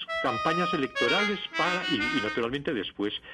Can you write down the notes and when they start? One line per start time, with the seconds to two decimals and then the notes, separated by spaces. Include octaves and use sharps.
0.09 E5
0.27 D#5
0.96 C#5
1.08 A#4
1.19 G#4
1.54 E4
1.65 D#4
1.82 F#4
2.00 D#4
2.26 D#4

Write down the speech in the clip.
campañas electorales para y, naturalmente después